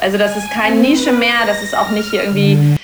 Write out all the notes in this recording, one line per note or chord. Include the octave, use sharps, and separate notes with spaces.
G#5
C4
B4
A#6
F6
D3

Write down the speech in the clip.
Also das ist keine Nische mehr, das ist auch nicht hier irgendwie,